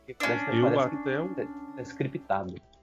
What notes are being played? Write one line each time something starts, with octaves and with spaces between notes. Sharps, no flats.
C#4 D4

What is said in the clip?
Parece, eu parece até o. Tá, tá scriptado.